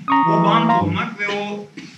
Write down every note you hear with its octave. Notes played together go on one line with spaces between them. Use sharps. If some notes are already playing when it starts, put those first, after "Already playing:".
C#4 A#5 C#6 D#6
E3
F5 A#5 C6
G2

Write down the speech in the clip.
o bant olmak ve o